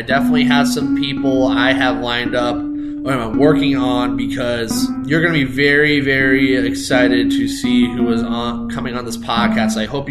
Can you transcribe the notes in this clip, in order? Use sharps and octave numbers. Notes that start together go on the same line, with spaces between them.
B3
C#4
C#4
D4
C#4
B3
C4
C#4
C#4
B3
B3
A#3
G#3
A3